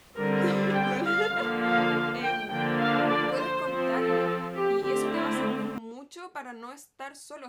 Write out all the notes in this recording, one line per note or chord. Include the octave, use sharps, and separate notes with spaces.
D3 G3 C4 A#4
G5
F5
D3 F3 A#3
F5
G5
D3 F3 A#3 D4 G5
F5
D5
C5
F3 C4
A4
G4
D3 A3 C4 G4
E4